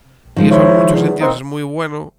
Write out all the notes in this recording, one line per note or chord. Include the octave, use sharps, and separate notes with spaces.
D#3 F3 G#3
E4 C5 C#5
E2
A#3 C4 D#4